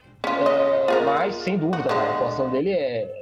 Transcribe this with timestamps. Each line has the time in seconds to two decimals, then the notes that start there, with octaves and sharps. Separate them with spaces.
0.24 C#4 F4
0.46 D#5
0.88 F4 G#4 A#4
1.73 F#4
1.89 D3 F3 G#3